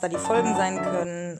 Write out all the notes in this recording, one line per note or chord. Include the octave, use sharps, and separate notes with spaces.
F#2 D5
A5
D3 F#3 A5
F#5
F#2 A5
D3 F#3 E5
D5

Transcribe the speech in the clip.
da die Folgen sein können